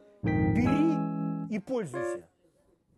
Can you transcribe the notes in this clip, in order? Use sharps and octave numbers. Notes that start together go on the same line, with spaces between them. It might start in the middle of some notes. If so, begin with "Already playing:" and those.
A#1 F2 G#2 D#3 G5 B6
E3 G#3 C#4 G#5 E6
F4 C#5 D5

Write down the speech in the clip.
бери и пользуйся.